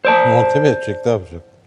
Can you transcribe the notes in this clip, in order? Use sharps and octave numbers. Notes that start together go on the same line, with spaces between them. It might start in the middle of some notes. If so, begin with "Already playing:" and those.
C5 D5 A5